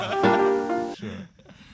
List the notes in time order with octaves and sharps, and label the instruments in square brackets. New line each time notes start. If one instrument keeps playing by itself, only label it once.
[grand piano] G4
[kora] G3 A#3 D4 [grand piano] F4
[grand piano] G4
F4